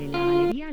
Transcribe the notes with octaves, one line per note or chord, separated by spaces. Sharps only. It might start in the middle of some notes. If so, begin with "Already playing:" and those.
Already playing: F#3 A#3 D4
F4